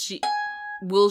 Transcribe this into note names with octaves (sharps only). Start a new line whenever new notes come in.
G#5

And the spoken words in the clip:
she will